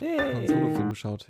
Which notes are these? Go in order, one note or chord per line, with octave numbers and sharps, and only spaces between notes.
A6
D#3
G#2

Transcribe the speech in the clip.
Hey. Han Solo Film geschaut.